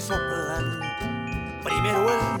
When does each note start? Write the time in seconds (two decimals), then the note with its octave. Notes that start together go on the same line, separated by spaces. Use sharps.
0.10 D6 F#6 A6 G7
0.60 F7
0.81 G#5 A#6 D7 G7
1.27 D#7
1.69 G#5 D#6 E6 C7 E7 G7
2.08 A#5 B5 D6 G6 C#7